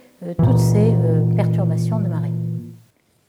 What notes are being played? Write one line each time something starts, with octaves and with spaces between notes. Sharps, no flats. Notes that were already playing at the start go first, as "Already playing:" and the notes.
A#2 E3